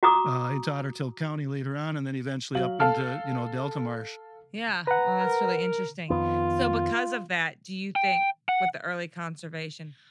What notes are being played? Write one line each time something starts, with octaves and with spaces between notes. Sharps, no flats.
F#4 A#5 D6 D#6
F#3 F5 F#7
A4 F5 A5 F6
B4 F#5 A#5
A#4
F2 D#3 B3 F4
G5
F#5